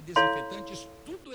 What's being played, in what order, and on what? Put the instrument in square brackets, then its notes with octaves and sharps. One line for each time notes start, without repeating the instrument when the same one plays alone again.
[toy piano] E4 A4 C#5 F5 C6